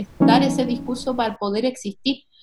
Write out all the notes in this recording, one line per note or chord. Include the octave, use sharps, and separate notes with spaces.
E3 F#3 A#3 C#4 D#4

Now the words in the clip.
dar ese discurso, para poder existir?